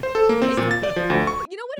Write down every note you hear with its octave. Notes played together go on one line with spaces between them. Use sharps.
C5
A4
A#3
C4
A#2
A6
D5
F3
D2
C#6